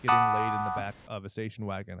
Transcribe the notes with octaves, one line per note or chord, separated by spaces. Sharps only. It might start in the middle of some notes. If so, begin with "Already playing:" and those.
F#5 A5 B5 D6 D#6 F#6